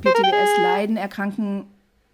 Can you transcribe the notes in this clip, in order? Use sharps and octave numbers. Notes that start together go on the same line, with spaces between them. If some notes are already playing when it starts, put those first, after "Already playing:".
C5
A#4
G5
G#4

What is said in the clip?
PTBS leiden, erkranken